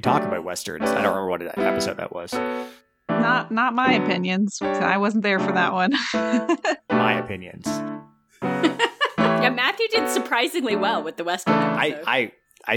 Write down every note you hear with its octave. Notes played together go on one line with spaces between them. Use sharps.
F#3 A3 D4 G4 D5
A3 C#4 G4 B4 D5
G3 B3 E4
B3 F#4 A4 C#5
E3 A3 D4 G4 D5
D3 F#3 B3
G3 D4 G4 C#5
C#3 F#3 A3 D4 G4
A3 E4 B4
B2 A3 D4 G4 B4
D3 A3 E4
C#3 F#3 B3 F#4
E3 A3 E4 G4 C#5
B3 F#4 A4 C#5
F#3 A3 D4
C#3 E3 A3 D4 A4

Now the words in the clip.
talk about westerns. I don't remember what episode that was. not not my opinions. 'cause I wasn't there for that one. My opinions. Yeah, Matthew did surprisingly well with the Western I, episode. I, I